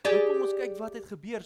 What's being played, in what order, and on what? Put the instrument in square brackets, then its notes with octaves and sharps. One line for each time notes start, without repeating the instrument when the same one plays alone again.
[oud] G4 G#4 D5